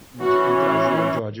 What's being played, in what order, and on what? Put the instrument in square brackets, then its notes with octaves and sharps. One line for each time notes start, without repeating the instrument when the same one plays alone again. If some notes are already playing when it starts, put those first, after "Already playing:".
[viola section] E3 C#4 F#4